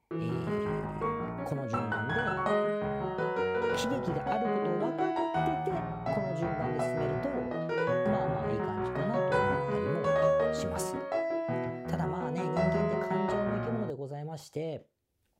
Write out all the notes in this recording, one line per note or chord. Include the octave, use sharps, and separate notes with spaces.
E3
F#2
G#3
G#1
G#2
A#3 C#6
A#1
C#4
C#4
G#2 E6
G#2 F#6
C#2 G#6
F#6
F#3 E6
C#6
G#3 D#5
G#3
C#2
F#3
F#3 B4
F#2 A#4
A#3 B4
A#4
F#1 B4
B2
C#2
C#4 F#5
G#3
D#3
E4
E4 F#5
E4 A#5
D#2 F#5
D#2
A#1
A#1
C#3 E5
C#3
C#2
B2
B2 E5
B1
B2
B3
E3 D#5
E3 A#4
B4
B2 C#5
C#2
D#2
G#3
F#3
B1
C#3 D#5
F#3 C#5
C#2 B4
C#3
G#3
C#4
D#2 C#5
D#5
D#2 C#5
A#3 D#5
C#4
F#3
C#4
E4 E5
E4
B2
B2
E2
F#3
B3
F#3
E2 E5
G#3
F#3
F#3
B1 D#5
A#2
B2